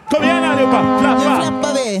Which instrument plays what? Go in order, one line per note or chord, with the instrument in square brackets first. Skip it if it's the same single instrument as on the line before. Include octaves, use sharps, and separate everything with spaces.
[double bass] G#3 C4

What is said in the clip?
Kom igen allihopa! Flappa! Nu flappar vi.